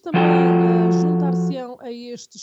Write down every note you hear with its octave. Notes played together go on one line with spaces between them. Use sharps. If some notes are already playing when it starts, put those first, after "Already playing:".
F3 F4 F#4 A4 G5